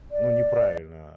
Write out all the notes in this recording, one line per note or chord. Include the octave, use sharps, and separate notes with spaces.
D5